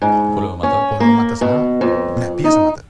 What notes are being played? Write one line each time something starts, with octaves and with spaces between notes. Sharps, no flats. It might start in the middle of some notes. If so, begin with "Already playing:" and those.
G#2
C#4
A#3
B2
F2
D#4